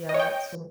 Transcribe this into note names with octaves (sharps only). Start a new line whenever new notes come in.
D#5
C#5
G5